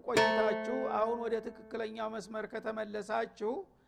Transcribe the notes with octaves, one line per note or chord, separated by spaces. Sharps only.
A3 A4 C5 A#5